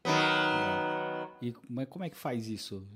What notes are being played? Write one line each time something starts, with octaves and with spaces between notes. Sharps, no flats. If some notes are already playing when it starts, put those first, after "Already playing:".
D#3 F#3 B3